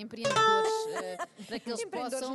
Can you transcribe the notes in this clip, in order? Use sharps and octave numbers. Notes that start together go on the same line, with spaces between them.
C#5
C5
A4